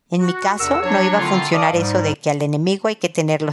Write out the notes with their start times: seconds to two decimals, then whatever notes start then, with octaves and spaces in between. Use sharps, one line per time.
0.20 F#4
0.59 E2 C3 D4 A#4 F#5 E6
0.83 F#3 D4 C#5
1.19 D3 D#3 A3 C4 E4 F4
1.53 D5 D#5 F5 A5 D6 D#6
1.74 G#2 G3